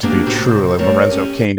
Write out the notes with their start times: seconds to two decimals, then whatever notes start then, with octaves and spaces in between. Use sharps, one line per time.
0.03 A#3 B3 D4 G4
0.26 A2 C3 C4 F#4
0.78 A3 C4 A#4 C#5
1.11 C#4 G4